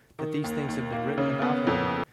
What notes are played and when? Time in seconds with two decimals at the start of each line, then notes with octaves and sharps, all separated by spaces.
0.19 D#3
0.44 D#2
0.68 D#2
0.92 A#3
1.18 C#3
1.42 B3
1.67 F2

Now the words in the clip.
that these things had been written about him